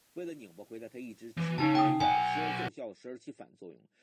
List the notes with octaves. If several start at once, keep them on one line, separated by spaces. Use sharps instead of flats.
E3
C#3 C#4 D#4 A5
G5 D#6
B1 F#5 G#5